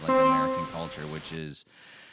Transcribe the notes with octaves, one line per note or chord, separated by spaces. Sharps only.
C4